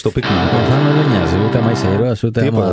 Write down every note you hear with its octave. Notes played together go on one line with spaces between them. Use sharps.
C2 D3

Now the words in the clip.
Στο peak μου με κόβεις. Τον Θάνο δεν τον νοιάζει. Ούτε άμα είσαι ήρωας, ούτε τίποτα, άμα.